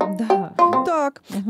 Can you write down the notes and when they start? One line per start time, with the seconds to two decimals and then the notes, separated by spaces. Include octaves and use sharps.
0.01 D#4
0.30 G4
0.59 F4
0.73 C4